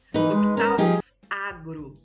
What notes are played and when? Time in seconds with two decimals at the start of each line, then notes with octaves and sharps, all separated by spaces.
0.14 E3 D#4 B4
0.32 G#3
0.57 C#4 A#4
0.78 F3 D#4 G4 G#4